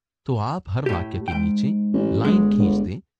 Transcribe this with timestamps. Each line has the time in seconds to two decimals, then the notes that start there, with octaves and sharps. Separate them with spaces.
0.86 A2 G4
1.28 G#2 G5
1.93 A1
2.25 G1 G#3
2.58 G1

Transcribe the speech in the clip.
तो आप हर वाक्य के नीचे लाइन खींच दें